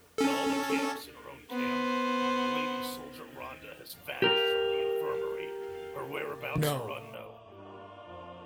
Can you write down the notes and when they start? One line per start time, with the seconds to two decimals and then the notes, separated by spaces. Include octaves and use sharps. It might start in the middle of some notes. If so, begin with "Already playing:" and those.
0.18 C#4 A4
1.51 B3 C5
4.22 G4 A#4